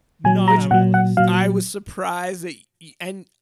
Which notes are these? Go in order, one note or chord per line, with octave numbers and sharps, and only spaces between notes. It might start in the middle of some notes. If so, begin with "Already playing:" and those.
A#2 F#3 G#5
A#5
A#2 F#3 F#5
F#5
A#2 F#3 F5